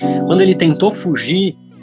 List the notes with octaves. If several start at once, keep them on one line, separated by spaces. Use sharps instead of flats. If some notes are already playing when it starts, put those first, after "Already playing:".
Already playing: C#3 F#3 B3 D4 F#5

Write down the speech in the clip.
Quando ele tentou fugir,